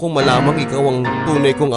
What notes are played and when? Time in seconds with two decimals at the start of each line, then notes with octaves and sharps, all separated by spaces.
0.19 A1 D3 F3 G4 F5 A6
0.45 F3 A#3
1.05 G#2 C3 A#3 A#5 A6
1.35 B3 C#5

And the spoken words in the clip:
kung malamang ikaw ang tunay kong